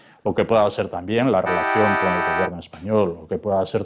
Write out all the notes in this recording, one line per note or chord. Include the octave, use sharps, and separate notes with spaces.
E4 G4 D#5 F#5 G5 A5